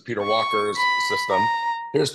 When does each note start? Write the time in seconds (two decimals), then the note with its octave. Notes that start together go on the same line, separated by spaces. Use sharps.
0.23 C#6
0.77 B5
1.31 A#5